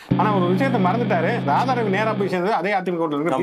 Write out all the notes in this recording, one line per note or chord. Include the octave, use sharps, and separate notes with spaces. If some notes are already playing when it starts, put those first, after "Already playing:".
C3 F#3 D4